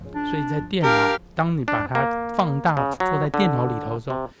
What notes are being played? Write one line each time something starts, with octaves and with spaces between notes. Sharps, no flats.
D4
D4 G4 A#4 F5
D4
A#3
C#3
F#3
D3
C3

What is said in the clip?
所以在电脑。当你把它放大坐在电脑里头的时候，